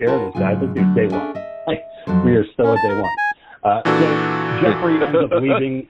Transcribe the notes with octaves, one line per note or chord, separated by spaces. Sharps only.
F4 F#4 A#4 B4 C#5 A5
G#2 C#3 F#3 F4 G#5
D3 F#3 A3
C#4 D4 G#4 A4 E5 G#5
D#5 E5
F2 F#3 A4 C5
C#4
A5
A#4
A#5
G#5
A#2 E3 D4 F#4 A4